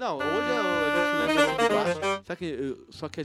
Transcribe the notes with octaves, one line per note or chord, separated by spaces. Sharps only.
G2 D4
F3
G2
F3
D#2
D#4
D4
D#3 C4
A#3
D#2 G#3
F3
D#3
G3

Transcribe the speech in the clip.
Não, hoje eu- a gente lembra assim do baixo, só que, eu- só que a